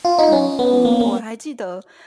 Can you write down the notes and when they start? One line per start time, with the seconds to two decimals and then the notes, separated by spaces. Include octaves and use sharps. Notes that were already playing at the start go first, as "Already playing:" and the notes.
0.05 F4
0.19 D#4
0.32 C#4
0.59 B3
0.85 A#3
1.01 A#3